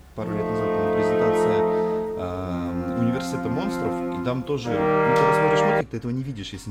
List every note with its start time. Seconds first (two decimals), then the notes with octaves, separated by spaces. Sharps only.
0.18 F3 A3 D#4
2.42 F3 C4 F4
4.65 D#3 G3 A#3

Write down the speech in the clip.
пару лет назад, по-моему, презентация э, университета монстров, и там тоже, ну, когда смотришь мультик, ты этого не видишь, если